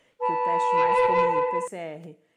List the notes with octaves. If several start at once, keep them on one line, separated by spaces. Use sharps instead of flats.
B4 A5